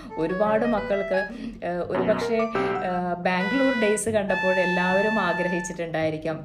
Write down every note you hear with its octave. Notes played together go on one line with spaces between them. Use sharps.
A4
C#5
C#4
D#5
B4
E5
G#5
F#2 B2
A#4
D6
B1 G4 E6 G6
F#5 E6
B4
A5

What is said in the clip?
ഒരുപാട് മക്കൾക്ക് ഒരുപക്ഷെ ബാംഗ്ലൂർ ഡേയ്സ് കണ്ടപ്പോൾ എല്ലാവരും ആഗ്രഹിച്ചിട്ടുണ്ടായിരിക്കാം.